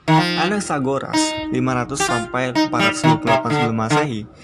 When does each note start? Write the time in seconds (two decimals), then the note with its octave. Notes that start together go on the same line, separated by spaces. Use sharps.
0.08 D#3
0.18 F3
1.13 D#4
2.00 G4
2.08 F4
2.55 D#4
2.79 G3
3.04 D#3
3.27 C3
3.50 D3
3.90 D3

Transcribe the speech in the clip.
Anaxagoras 500 sampai 428 sebelum Masehi